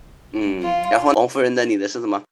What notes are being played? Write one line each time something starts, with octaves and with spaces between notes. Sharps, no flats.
F4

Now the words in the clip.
嗯，然后王夫人的你的是什么？